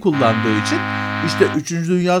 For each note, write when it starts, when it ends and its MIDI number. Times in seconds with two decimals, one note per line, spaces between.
0.12 1.53 44
0.12 1.53 56
0.12 1.53 60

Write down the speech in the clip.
kullandığı için işte 3. Dünya